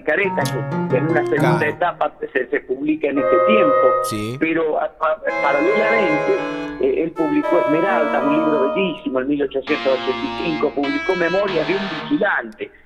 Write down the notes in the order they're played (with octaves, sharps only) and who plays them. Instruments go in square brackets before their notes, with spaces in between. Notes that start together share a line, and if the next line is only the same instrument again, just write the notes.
[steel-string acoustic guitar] F#3
C#3
F3
C#3
F4
D#3
[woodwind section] B2 C5 D#5
[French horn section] D#2 A2 C#5 [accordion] E3 G#5 [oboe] C5
[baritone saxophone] G#3
D3
[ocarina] F#4 [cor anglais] A4
[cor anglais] E4 [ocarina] D5 [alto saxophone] D#5 [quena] B5
[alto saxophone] A#3
[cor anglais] D#5
[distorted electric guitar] A#2
E4
D#3 A3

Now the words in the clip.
Caretas, que, que en una segunda Claro. etapa se, se publica en este tiempo, Sí. pero a- a- paralelamente eh, él publicó Esmeraldas, un libro bellísimo, en 1885, publicó Memorias de un vigilante,